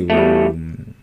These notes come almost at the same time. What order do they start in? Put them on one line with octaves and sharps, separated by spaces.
A3 B2 G3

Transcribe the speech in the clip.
O,